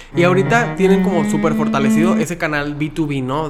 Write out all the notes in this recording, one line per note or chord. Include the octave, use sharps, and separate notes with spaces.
C#3
D#3
F#3
G#3
A3
A3